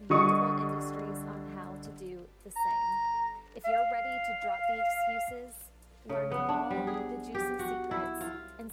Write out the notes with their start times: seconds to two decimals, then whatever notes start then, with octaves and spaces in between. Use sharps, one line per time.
0.10 D3 G3 D#5 C#6 D#6 C#7
2.56 A#5
3.65 F5
6.09 C#3
6.31 B3
6.49 D4
6.70 G3
6.87 G#4
7.35 G4
7.59 F#4
7.91 E4
8.21 F4